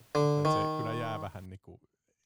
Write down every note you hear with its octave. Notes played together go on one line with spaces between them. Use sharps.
D3
D#3